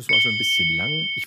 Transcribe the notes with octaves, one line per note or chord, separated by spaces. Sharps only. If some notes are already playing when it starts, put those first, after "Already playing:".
C#7 G7